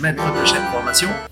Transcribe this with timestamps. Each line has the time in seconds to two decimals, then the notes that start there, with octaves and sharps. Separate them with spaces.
0.18 D#3 E3 G3 F4 G4 A4
0.34 F#2 F3 G3 F4 G4 F#6
0.54 G5
0.86 E5 F#6
1.07 C#3 A#3 A4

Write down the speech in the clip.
maître de cette formation.